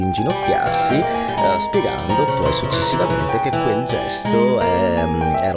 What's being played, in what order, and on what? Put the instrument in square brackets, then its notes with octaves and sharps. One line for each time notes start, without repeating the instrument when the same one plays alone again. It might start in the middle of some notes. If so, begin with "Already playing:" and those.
Already playing: [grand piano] G5
G#5
[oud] G3
[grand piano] G5
[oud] E3 [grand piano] F5
[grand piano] G5
F5
[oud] G#3 [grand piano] G5
[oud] A#3
[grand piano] G#5
[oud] G3
[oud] G#3 [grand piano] A#5
[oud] G3
G3
[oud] F3 [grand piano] A#5
[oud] C#3
C#3
[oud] E3 [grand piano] C6
[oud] C#3
[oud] E3 [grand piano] C6
[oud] C#3 [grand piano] A#5
[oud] E3
[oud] C#3 [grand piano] G#5
[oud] E3
C#3
[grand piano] G5
[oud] E3 [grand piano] G#5
[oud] G3 [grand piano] G#5
[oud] G#3 [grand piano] A#5
[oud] A#3 [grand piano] A#5
[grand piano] G#5
G5
E5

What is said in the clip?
inginocchiarsi, uh, spiegando poi successivamente che quel gesto è, um, era